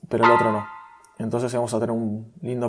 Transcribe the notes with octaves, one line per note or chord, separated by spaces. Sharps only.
A5 A#5 C6 D#6 F6 B6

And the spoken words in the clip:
pero el otro no. Entonces vamos a tener un lindo